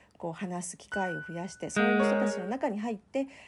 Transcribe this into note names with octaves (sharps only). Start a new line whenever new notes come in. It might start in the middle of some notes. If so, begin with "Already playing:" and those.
F#6
G#3 F#5 G6
G#4 A#4 C#5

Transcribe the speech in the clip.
こう話す機会を増やしてそういう人たちの中に入って